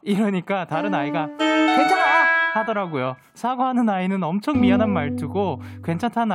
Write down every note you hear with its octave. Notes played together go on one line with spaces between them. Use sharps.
D4
D#4 A4
F#5
E4
G2 B3